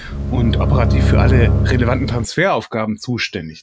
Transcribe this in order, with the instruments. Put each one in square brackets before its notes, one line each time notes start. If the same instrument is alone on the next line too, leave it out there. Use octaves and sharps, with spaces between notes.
[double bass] C#2 G2